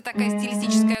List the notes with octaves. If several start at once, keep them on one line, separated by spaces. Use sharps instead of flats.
G#3
A3